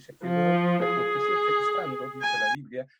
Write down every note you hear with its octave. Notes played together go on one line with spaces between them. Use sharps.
F3
G#4
G#5